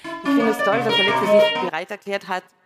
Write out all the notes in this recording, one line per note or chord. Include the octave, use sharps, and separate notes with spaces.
E4
C#4
A#3
D5
C3
A#4
B2
G#3
A#4
B3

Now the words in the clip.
Ich finde es toll, dass Alexi sich bereit erklärt hat,